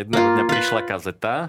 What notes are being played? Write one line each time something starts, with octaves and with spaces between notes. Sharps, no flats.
A#3 F4
F4 B4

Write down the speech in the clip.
jedného dňa prišla kazeta.